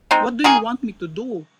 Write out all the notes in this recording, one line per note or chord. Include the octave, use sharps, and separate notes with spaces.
G#3 C4 D#4
D#3 A#3 G#4